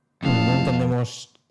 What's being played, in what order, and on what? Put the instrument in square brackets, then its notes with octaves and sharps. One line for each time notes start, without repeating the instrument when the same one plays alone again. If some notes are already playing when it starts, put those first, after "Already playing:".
[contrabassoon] A1 [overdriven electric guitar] F2 [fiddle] F5 A5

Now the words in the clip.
no entendemos